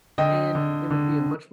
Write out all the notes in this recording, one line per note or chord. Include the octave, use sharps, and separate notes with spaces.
D3 D#5 G5
D3
D3